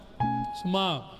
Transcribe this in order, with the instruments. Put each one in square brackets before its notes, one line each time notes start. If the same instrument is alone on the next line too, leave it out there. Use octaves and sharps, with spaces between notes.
[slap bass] B2 A3 C#4 [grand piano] G#5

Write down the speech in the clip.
சும்மா